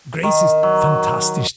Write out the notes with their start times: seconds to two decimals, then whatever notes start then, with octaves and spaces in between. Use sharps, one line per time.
0.23 D#3
0.63 F#3